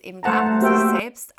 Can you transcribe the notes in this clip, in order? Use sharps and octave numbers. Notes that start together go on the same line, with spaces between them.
A3 C5 F#5 A5 A#5
A#3 F#4 G4 C5 E5 G5